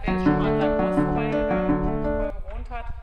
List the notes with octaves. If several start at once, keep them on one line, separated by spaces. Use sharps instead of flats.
F#3
D3
A3
D4
F#3
D3
A3
D4
F#3
D3
A3
D4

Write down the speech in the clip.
Wer ist schon mal an seinem Haus vorbeigegangen, wo er gewohnt hat?